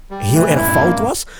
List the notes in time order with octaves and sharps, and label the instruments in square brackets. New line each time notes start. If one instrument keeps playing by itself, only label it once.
[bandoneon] G3
[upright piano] A2 C3 [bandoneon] E3
[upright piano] G2 A#2
[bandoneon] E4
[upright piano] G2 A#2
[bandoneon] A#3
[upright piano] G2 A#2